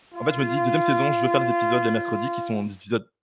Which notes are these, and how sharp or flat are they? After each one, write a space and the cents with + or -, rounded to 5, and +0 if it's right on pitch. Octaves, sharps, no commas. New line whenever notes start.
F4 -25